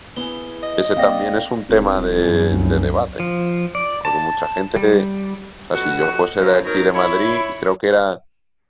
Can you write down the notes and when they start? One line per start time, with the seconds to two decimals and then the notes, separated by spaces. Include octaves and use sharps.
0.16 B3 E4 G#4 G7
0.63 D#5
0.97 A#3 C4 D5 F5 G5 A#6
1.69 E1 C2
2.20 F#2
2.52 F1 C2
3.20 F3
3.75 D5
4.05 A5
4.76 G3
5.73 F2 B2 F#4
6.38 F#2 F3
6.64 B2 F#3 D#4 A#4
6.94 E4 C#5